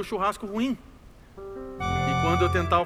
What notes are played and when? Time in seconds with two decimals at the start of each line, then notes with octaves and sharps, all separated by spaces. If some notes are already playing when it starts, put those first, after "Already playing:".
1.80 F1 F2 F#5 D6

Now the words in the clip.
o churrasco ruim. E quando eu tentava